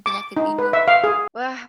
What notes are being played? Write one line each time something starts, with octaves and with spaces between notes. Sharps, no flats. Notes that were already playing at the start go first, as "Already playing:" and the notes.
D6
D#4
B4
E5
F5
G#4